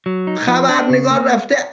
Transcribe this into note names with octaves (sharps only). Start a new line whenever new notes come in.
F#3
D#4
F3
D4
C#3
A#3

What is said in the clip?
خبرنگار رفته